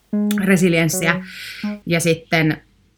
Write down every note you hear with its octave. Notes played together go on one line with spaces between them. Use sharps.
G#3
F#3
G#3